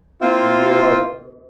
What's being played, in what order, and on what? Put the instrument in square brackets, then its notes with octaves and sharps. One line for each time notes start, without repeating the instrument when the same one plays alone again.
[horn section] A#3 C4 E4 F4